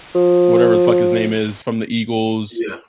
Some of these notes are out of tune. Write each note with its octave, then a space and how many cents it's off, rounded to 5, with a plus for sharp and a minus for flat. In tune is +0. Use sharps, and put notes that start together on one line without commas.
F3 +25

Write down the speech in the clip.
whatever the fuck his name is from the Eagles, yeah.